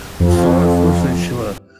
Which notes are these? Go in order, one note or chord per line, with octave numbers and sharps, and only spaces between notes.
F2